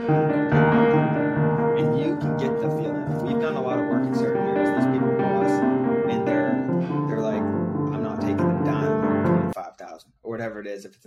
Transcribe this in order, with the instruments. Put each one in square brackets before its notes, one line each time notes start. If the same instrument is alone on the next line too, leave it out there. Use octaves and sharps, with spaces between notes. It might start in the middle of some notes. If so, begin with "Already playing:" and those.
Already playing: [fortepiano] A#3
D#3
D4
D#2
A#3
D#3
D4
D#2
A#3
D#3
D4
D#2
A#3
D#3
D4
D#2
A#3
G3
D4
C3
A#3
G3
D4
C3
A#3
G3
D4
C3
A#3
G3
D4
C3
F3
D3
A3
G2
F3
D3
A3
G2
F3
D3
A3
G2
F3